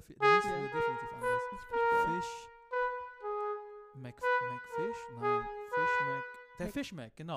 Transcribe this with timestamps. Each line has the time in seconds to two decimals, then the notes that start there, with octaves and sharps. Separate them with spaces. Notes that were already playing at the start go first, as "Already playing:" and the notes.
0.22 G#4
0.73 A#4
1.22 B4
1.73 A#4
2.72 B4
3.23 G#4
4.23 B4
4.73 A#4
5.22 G#4
5.73 B4